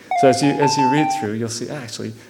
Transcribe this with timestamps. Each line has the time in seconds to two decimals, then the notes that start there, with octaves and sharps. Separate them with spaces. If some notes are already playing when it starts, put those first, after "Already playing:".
0.11 F#5
0.16 F5
0.43 G#5
0.62 A5
0.79 A5
0.97 G5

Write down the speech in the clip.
So as you as you read through, you'll see actually.